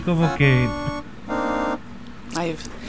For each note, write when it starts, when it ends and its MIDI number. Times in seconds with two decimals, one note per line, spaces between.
0.22 0.35 61
0.22 0.35 65
0.22 0.35 78
0.22 0.35 80
0.22 0.35 88
0.41 0.99 62
0.41 0.99 85
1.29 1.74 58
1.29 1.74 60
1.29 1.74 62
1.29 1.74 63
1.29 1.74 77